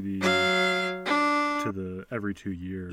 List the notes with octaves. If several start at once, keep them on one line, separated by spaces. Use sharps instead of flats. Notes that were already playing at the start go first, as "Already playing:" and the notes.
F#3 F5
D4